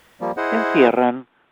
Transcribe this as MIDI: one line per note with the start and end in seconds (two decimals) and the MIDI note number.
0.21 0.31 53
0.21 0.31 55
0.21 0.31 58
0.37 0.88 64
0.37 0.88 68
0.37 0.88 72
0.37 0.88 75
0.37 0.88 78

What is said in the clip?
encierran